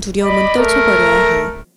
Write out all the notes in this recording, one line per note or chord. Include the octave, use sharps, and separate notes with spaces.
D5 D#5 B5
A3 A#4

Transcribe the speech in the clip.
두려움은 떨쳐버려야 해.